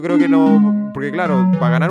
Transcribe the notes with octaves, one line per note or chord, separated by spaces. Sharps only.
D4
C#4
G#3
F#3
E3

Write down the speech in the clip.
creo que no. Porque, claro, para ganar